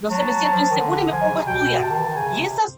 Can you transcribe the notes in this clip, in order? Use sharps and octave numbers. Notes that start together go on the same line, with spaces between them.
F#3 A5
F#3
F3
D#3
D3
F3 G#5
F#3
C#3
C3
B2 G5
B2
C3 A5
D#3
E3
D#3
C#3 G#5
C3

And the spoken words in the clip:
No sé, me siento insegura y me pongo a estudiar. Y esas